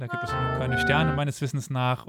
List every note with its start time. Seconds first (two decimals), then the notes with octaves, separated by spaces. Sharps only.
0.10 F4
0.28 D#2 C3 A4
0.70 F#5
1.00 C4